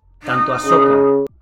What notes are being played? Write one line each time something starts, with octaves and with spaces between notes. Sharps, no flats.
D#4
C#3